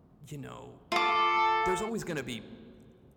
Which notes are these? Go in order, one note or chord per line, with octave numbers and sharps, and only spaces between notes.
F4 A4 D6